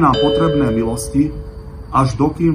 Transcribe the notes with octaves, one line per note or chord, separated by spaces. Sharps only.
A4 C#5 E6 G6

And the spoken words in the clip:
nám potrebné milosti, až dokým